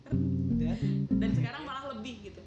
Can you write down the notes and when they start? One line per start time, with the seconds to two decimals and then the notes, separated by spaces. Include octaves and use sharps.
0.12 F#2 C3
0.50 F1 F2 A#3
0.82 C#3 G3
1.11 A#1 G3 A3 C4
1.33 B2 D#3